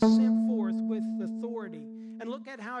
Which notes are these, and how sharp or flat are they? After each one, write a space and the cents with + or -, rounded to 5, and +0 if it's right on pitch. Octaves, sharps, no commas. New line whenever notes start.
A3 +25